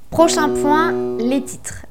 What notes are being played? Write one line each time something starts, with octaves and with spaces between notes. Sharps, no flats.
B2